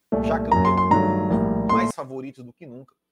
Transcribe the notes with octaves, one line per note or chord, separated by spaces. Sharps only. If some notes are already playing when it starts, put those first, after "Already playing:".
C2 A#2 A3
F#2 F#3 A#3 A#5
C6
C6
G2 D#3 F#3 A3 A#5
A#1 A2 G3 A#3
A#2 A3 C6